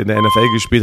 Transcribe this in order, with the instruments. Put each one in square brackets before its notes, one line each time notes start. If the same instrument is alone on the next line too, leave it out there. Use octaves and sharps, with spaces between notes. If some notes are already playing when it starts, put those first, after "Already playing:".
[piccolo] C6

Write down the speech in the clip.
in der NFL gespielt